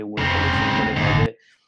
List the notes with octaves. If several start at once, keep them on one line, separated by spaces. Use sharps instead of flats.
F1 C#3 C4
G#2
D#2 A3
G1 D#2 A2 D3